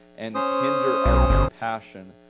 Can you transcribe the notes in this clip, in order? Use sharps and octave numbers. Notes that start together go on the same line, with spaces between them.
C#4 C5 D#6
B1
G1